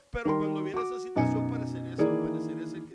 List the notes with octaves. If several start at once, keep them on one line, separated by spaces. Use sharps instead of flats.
D#3 G3 A#4 C6
F#4 D6
F#2 B2 D#4 G#5 C#7
D#3 E3 A#3 E4 G#4 D5